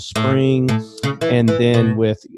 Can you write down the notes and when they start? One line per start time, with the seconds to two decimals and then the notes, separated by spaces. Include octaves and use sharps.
0.16 A2
0.68 A2
1.03 C#3
1.21 E3
1.48 E3
1.74 B2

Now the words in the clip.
spring and then with